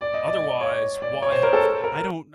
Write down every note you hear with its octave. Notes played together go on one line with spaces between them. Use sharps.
D5
D#5
D5
D5
C#5
D5
C#5
C5
A#4
A4
A#4